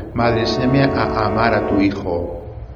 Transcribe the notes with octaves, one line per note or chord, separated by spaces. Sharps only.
A3 D#4 F#4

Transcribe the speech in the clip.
Madre, enséñame a amar a tu hijo.